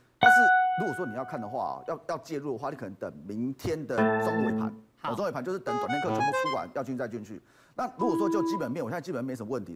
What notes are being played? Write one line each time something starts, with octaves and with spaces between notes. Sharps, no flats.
F#5 F#6
A2 A3 A5
G#4
F#5
A2
G#5
C5
C6
E4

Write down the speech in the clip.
但是如果说你要看的话，要要介入的话，你可能等明天的中尾盘。好，中尾盘就是等短天客全部出完要进再进去。那如果说就基本面，我现在基本面没什么问题。